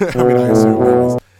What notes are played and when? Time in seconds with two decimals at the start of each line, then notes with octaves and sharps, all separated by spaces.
0.15 B2
0.47 A2
0.78 B2